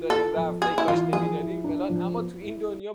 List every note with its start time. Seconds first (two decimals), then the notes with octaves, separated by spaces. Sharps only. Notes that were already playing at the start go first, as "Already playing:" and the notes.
Already playing: F4
0.10 B3 A4
0.36 F3
0.62 B3 G#4
0.78 E4
0.88 E3 F4
1.13 F3 G#4
1.39 E4
1.64 D4
1.90 F3
2.16 B3
2.42 E4